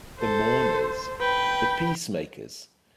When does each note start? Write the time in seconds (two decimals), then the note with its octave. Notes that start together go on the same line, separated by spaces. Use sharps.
0.19 A4 C5
1.20 B4 G5 B5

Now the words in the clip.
the mourners, the peacemakers,